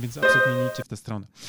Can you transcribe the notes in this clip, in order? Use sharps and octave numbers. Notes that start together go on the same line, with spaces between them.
C5 D#5